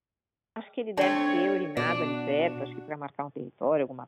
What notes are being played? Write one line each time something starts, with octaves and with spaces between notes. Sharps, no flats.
A3 C4 D4 C#5
B2 D4 F#4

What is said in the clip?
acho que ele deve ter urinado ali perto, acho que para marcar um território, alguma